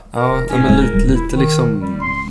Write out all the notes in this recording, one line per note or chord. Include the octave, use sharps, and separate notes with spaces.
A#4
C#4
A#4
E4
D#3
G3
C6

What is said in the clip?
Ja, till men lite, lite liksom